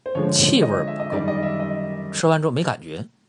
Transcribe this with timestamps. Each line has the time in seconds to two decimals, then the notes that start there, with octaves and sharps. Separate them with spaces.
0.06 C5
0.15 D3 F3 G#3 C#5
0.62 D#5
0.87 E5
1.00 D#5
1.11 F#2 D#3 G3 D5
1.28 D#5
1.43 E5
1.60 D#5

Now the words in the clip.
气味不够。吃完之后没感觉，